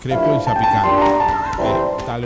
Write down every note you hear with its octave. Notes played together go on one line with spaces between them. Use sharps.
G2 F3 A3 E4 F5
A5
G5
A5
A#2 G3 D4 G4 C6
A#5
A5
E3 G3 C4